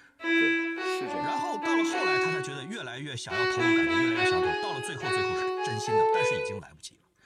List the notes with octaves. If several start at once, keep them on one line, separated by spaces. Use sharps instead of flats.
E4
F#4
D4
E4
F#4
F#4
E4
E4
F#4
G#4
F#4
G#4
A4
B4